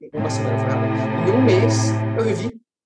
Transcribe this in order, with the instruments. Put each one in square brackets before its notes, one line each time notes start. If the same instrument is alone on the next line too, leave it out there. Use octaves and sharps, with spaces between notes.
[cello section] A2 C3